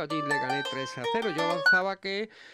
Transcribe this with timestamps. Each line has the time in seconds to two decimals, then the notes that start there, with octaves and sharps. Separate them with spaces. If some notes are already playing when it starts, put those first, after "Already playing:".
0.10 D5
0.31 A5
0.50 G5
0.65 C5
1.04 A#4
1.22 G4
1.38 D4
1.50 C#5
1.66 F#6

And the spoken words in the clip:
Allí le gané 3 a 0. Yo avanzaba que,